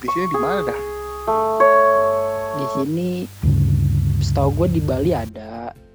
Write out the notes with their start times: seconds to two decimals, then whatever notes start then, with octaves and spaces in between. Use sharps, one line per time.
0.08 C#6
0.34 G#4
1.27 A3
1.60 C#5
3.43 D2 G2 C#3